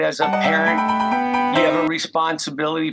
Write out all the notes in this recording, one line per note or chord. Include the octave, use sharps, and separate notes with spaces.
G3 F#5 A5
D#5 F#5
E5 G5
A3 G5 B5
G5 B5
G5 B5
G5 B5
B3 G5 B5
G5 B5
D#4 C5 E5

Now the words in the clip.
as a parent, you have a responsibility